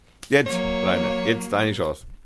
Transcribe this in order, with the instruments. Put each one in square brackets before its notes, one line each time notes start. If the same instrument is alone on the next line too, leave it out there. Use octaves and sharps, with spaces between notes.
[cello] F#3 A#3 [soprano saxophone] C#5